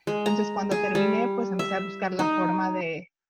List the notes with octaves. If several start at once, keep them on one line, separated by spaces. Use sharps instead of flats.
G#3
A#5
G#4
G3
E5
D#4